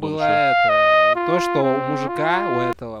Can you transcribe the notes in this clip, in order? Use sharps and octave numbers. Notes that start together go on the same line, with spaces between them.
F5
D#5
F4
C4
F4